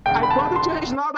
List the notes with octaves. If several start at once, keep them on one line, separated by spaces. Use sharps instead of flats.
E1 E2 D3 G5
B5
A5
C6